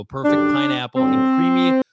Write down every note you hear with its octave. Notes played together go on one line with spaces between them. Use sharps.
F#2 D3 G3 D4
G2 D3 F#3 C4